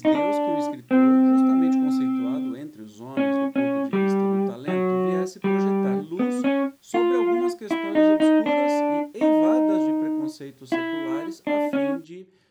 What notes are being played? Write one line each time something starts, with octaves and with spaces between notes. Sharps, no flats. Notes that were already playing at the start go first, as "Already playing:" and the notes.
D#4
D4
C4
C#4
C#4
G3
F#3
G3
B3
C#4
F4
E4
D#4
D#4
D4
D#4
E4
D4
C#4